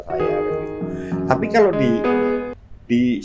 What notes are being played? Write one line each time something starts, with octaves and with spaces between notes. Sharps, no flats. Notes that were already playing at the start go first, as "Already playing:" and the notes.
F#4
D#3 G#4
D#3
F#2
F#2
G#3
G#3
B3 G#4